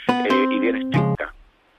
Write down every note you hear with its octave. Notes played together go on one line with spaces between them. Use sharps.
B3 B4
C4 C5
C#3 F3 G#3